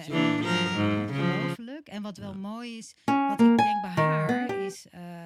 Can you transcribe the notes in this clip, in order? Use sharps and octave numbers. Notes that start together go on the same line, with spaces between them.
E3 A#3 D4
F3 F#3 A#4
G#2
C#3 F3
C#4
A#3
G#5
D#3
B3
G4